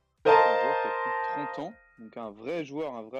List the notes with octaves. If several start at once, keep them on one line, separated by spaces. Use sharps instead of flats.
A#4 C5 D#5 F5 A5 A#5